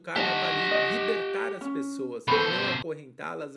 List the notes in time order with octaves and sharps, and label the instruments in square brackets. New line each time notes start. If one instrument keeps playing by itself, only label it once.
[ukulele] D#4 D#5 A5 [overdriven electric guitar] G4 F#5
[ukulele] D#5
C#4
[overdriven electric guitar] B2 C5 [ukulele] A4 B4